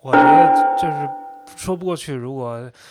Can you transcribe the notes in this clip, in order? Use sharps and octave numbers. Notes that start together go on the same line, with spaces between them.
D4 E4 B4 C5 G5